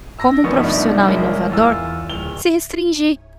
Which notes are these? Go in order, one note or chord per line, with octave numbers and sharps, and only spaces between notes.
E6 A#6
A#1 D#3 F3 B3 B5 C#6
C2 B2 F3 D4 D#4 B5
C2 G#3 A#3 A#4 C#5
E2 F4 E6
D1 F7 G7